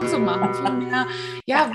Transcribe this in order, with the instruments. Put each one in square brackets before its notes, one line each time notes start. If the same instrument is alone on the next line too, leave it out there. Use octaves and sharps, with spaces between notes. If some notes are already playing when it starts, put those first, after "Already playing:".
[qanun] B2 G4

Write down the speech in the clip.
zu machen, viel mehr, ja,